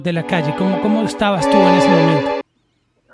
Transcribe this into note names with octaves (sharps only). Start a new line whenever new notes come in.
B3 D4 G#4
C#4 G#4 B4 D5 A5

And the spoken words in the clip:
de la calle? ¿Cómo, cómo estabas tú en ese momento?